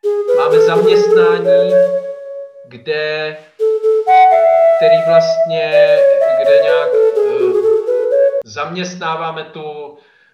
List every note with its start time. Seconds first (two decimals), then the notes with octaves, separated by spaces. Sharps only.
0.04 G#4
0.28 B4
0.51 A4
0.75 G#4
0.83 A4
0.91 G#4
1.10 A4
1.45 C#5
1.69 C#5
3.60 A4
3.83 A4
4.07 F#5
4.31 E5
5.72 D5
5.87 D5
5.96 C#5
6.20 E5
6.44 C#5
6.68 B4
6.92 A4
7.16 G#4
7.39 F#4
7.54 G#4
7.63 A4
7.87 B4
8.11 C#5